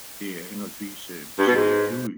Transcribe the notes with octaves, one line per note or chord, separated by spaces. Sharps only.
G2
B2
G#2